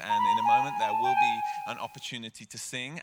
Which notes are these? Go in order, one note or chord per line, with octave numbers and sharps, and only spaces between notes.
A#5
B5
A#5
G#5
A5
G5
G#5